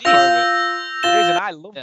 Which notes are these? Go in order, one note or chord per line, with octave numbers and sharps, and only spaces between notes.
F4 E6 G6 A#6 F7
F4 A6 E7 G7